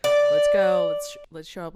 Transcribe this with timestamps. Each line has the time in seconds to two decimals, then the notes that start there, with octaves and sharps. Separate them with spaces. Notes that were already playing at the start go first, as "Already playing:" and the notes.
0.04 D5